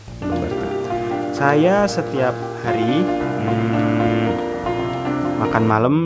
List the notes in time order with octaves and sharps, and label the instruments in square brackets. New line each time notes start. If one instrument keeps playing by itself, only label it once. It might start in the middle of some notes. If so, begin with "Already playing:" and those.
[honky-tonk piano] D4
[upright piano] A#3 [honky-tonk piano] F4
[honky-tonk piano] G4
[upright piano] C2
[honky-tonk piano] G4
[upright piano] A#2
[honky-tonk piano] F4
[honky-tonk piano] D4 [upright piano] G4
[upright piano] A#2
G4
A#2
A#2
G4
[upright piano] A#2 [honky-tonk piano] F4
[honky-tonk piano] F4
D4
[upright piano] A#2
[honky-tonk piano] F4
[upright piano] C2
[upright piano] C3 [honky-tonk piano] F4
[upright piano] C3 [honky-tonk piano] D4
[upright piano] A#3 [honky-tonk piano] F4
[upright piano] F2 [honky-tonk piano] A#4
[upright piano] F2
[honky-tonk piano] F4
[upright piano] C3
[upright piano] C3 [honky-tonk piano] D4
[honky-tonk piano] F4
[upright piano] F2
[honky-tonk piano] A#4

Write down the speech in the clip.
belum warteg saya setiap hari hmm, makan malam